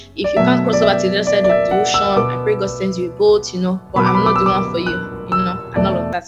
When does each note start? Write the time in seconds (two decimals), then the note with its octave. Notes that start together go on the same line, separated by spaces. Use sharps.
0.24 D5
0.37 B2 F#3 A3 E5
0.73 D5
0.82 E5
1.27 D5
1.44 D5
1.49 E5
1.71 F#5
1.94 E6
2.16 B2 B3 D6
3.96 B2 F#3 B3 B5
4.06 D6
4.15 B5
4.26 D6
4.36 E6
4.46 D6
4.56 D6
4.86 F#6
5.32 E6
5.76 E2 B2 A3 D5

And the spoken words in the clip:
If you can't cross over to the other side of the ocean, I pray God sends you a boat, you know, but I'm not the one for you, you know, and all of that.